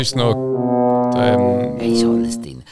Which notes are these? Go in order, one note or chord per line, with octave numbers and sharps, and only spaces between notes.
C3
B2
A#2